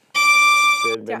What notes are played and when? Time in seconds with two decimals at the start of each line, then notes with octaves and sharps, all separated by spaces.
0.15 D6